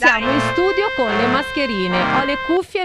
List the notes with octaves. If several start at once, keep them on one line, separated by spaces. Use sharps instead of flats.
A#2 A3 C5
A2 F#3 A3
C3 D#3 G3 A#3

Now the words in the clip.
siamo dai. in studio con le mascherine. Ho le cuffie,